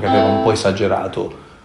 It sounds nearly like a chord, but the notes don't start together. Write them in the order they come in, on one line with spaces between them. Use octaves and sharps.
C4 E4 A3